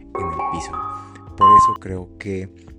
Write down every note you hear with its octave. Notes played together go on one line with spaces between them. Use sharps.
G4
G#5
D#6
C6